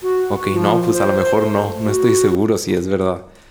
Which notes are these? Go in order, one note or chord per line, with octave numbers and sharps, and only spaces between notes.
F#4
F3
C5
A3
F#4